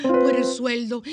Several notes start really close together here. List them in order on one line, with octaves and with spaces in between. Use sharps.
C4 F4 B4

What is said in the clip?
por el sueldo